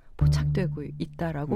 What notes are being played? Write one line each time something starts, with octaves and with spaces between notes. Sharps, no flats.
D2 D3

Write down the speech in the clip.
포착되고 있다라고